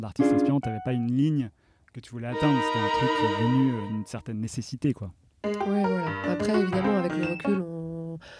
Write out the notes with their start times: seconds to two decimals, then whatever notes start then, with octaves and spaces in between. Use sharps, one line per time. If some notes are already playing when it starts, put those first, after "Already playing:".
0.19 C#4 D4 F4 G#4 D5
0.63 F#5
2.33 D#4 A#4 A#5 B5
5.44 G#3
5.60 G4
5.84 A#4
6.06 G2
6.24 D4
6.40 G#3
6.54 F#4
6.72 C#2
6.84 C4
7.10 D#3
7.23 E7
7.45 C#4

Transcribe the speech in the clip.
d'artiste inspirant, tu n'avais pas une ligne que tu voulais atteindre. C'était un truc qui est venu euh, d'une certaine nécessité, quoi. Oui, voilà. Après, évidemment, avec le recul, on...